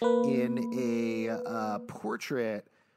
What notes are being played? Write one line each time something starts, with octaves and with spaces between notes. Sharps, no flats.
A#3 B4